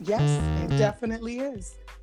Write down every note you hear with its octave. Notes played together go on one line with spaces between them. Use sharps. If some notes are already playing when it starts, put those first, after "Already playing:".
D3
D#2
C#3